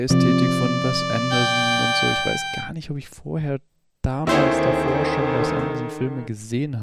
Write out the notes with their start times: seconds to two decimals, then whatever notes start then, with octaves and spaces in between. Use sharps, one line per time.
0.10 C3 F3 D5
1.32 G5
4.27 D#2 D3 D#3 C4 E4 G#4 C5 C#5